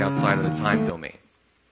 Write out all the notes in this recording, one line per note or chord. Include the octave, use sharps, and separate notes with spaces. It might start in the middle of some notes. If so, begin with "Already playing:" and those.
Already playing: C#3
D#2
D#2
A3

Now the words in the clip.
outside of the time domain.